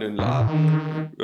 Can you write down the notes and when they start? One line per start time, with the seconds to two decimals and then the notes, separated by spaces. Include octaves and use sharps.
0.19 G2
0.26 B2
0.33 C3
0.40 A2
0.47 D#3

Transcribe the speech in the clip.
den Laden, äh,